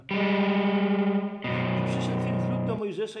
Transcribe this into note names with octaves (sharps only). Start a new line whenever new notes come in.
G3 G#3
F#2 B2